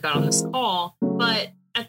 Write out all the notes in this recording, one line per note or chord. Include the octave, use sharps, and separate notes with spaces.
E3 G#3 C4 F4 A#4
C#3 F#3 A3